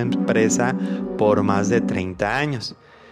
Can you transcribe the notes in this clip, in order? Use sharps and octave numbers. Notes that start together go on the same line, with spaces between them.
F#3 G3 B3 C#4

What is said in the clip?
empresa por más de 30 años.